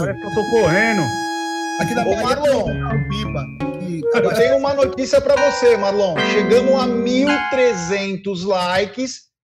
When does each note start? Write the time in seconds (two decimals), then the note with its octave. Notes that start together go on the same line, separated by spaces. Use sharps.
0.13 E4 G#5
2.66 C#2 C#3 G6 D#7 G7
2.90 D3 A6 C7
3.10 C#6
3.25 A2 D7 D#7
3.60 D#3 C#4 D4 F#4 C5 D#7
4.03 A#4
4.35 E5
4.64 C#5
4.82 F#4
5.36 B4 C5 G5 A#5
6.16 G3 A3 B3 C6 G6 B6
7.27 F#5 G#5 C6 F6 F#6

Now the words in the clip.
Parece que eu tô correndo. Aqui da Ô, Bahia Marlon. tem um carro pipa. Que Eu tenho uma notícia pra você, Marlon. Chegamos a 1.300 likes